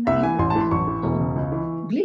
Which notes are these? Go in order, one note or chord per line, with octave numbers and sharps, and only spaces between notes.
C2 E5
E3 G#5
A1 C6
A5
E3 C6
A1 C#6
E3
E1
C#3
C#2
E3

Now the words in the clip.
נעים וטעים וטוב, בלי